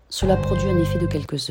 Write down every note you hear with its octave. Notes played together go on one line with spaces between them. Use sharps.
G1 G#2 C5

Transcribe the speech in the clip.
cela produit un effet de quelques